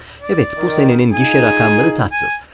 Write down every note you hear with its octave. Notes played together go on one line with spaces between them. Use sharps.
D5
D#3
D#4 F4 G#4 G#5
G#5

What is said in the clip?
Evet bu senenin gişe rakamları tatsız.